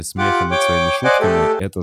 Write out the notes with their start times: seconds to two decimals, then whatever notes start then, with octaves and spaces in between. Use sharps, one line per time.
0.18 F4 G4 F#5 D6
0.51 C#5 G5 D6
1.04 C5 D5 D#5 F#5 G#5 D6
1.20 A3 G4 A4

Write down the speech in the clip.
смеха над своими шутками, это